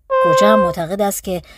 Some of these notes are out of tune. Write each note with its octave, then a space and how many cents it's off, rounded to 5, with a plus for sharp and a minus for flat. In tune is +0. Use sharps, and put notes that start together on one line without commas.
C5 +0